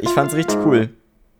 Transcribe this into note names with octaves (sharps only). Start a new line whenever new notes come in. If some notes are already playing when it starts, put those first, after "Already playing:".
F4
F5
G#2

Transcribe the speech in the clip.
Ich fand's richtig cool.